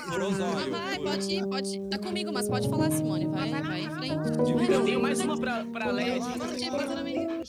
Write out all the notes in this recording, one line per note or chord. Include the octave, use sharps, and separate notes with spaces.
G3
G3
G3
G3
G3
G#3
G#3
G#3
A#2 A#3
C#3 C#4
D#3 D#4
D#3 D#4
D#3 D#4
A#3 A#4
B3 B4
A#3 A#4
G3 G4
A#3 A#4
B3 B4
C#4 C#5
E4 E5